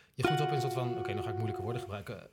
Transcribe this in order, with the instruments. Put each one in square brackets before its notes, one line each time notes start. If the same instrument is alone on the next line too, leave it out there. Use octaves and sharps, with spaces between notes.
[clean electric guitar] F4 F#4 F#5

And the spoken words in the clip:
Je groeit op in een soort van... Oké, nou ga ik moeilijke woorden gebruiken.